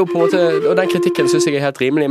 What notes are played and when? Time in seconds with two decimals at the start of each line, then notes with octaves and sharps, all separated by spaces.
0.07 F4
0.18 G4
0.31 D#4
0.39 F4
0.50 G4
0.60 A4
0.82 F4
1.15 F4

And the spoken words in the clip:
måte, og den kritikken syns jeg er helt rimelig.